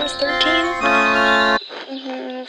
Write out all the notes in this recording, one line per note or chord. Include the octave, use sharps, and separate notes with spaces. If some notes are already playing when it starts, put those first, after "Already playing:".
Already playing: C4 F4
C6
C6
C#6
A3 C#4 F4 D#6
F6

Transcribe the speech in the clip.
was 13. Mm,